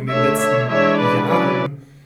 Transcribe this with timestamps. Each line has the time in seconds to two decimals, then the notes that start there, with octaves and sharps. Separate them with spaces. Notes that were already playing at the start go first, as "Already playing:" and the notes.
0.10 D3 A3 D4 C#5 E5
0.39 C#5 E5
0.69 E3 G#3 D4 C#5 E5
0.98 B4 D5
1.28 F#3 C#4 E4 B4 D5